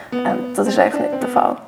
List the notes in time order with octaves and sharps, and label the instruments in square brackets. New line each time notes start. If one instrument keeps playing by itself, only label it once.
[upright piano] B3
C4
D4
C4
B3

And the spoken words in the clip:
Ähm, das ist eigentlich nicht der Fall.